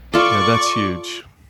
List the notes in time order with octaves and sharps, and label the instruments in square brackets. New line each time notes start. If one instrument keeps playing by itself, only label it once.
[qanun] F4 A4 [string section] D5 C#6 [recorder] D6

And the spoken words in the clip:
Yeah, that's huge.